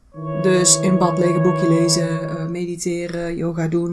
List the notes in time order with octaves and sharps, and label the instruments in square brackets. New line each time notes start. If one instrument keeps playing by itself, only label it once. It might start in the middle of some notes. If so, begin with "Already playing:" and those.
[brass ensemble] D#3 E3 C#5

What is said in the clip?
Dus in bad liggen, boekje lezen, eh, mediteren, yoga doen.